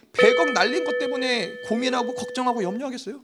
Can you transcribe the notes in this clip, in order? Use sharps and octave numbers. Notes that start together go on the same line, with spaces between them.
B4 A6 G7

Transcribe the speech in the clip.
100억 날린 것 때문에 고민하고 걱정하고 염려하겠어요?